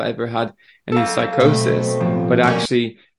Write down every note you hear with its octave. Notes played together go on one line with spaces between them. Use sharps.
A4 F5
B1 B2 A3 C4
A2 F3
B2 G3 A#3 C#4